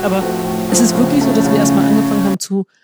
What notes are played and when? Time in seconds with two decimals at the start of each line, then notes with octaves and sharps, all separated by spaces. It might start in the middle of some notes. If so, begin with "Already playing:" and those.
Already playing: A2 F#4
0.19 F3 A3 C4
0.44 A2
0.70 F3 A3 C4
0.95 C#3
1.21 F3 A3 C#4
1.45 C#3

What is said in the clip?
Aber es ist wirklich so, dass wir erstmal angefangen haben zu